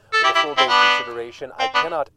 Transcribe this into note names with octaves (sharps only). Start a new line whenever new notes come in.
A4
E4 G4
E4 G4
C4 E4
B3 D4
C4
B3 D4